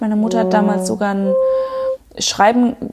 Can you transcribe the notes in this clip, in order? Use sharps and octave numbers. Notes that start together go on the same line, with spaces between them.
F#3
C5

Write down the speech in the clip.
Meine Mutter hat damals sogar ein Schreiben,